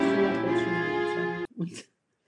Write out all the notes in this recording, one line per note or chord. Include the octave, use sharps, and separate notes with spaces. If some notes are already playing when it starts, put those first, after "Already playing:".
Already playing: A#2 G3 C#4 E4 G4
F4 G#4
F3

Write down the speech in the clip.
Schüler, Coach und Manager. Und